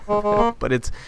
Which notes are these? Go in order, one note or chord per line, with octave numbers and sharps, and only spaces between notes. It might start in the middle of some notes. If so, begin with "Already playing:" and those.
G#3
G#3
A#3